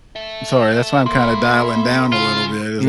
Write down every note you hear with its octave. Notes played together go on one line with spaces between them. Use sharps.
A4 E5
A#3 A4 E5 B5 C6
C#3 F4